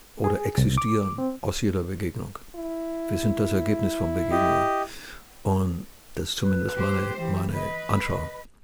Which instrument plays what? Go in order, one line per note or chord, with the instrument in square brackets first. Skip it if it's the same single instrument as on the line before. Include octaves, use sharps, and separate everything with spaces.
[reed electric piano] G#4
C2
D6
C4
[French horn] E4
[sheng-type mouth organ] G4 D#5
[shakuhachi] B4
[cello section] G4 C5
[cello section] E3 [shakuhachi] G4
[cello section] B4 [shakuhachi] D#5
[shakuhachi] D#5